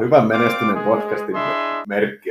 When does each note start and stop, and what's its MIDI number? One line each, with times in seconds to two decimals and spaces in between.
0.33 0.74 60
0.33 0.74 72
0.33 0.74 74
0.33 0.74 77
0.33 0.74 86
0.74 1.25 56
0.74 1.25 68
1.33 1.81 62
1.33 1.81 64
1.33 1.81 68
1.33 1.81 75
1.33 1.81 76
1.33 1.81 84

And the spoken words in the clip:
hyvän menestyneen podcastin me- merkki,